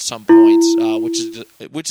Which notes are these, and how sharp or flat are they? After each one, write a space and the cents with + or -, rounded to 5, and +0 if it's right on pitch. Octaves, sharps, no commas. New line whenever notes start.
E4 +25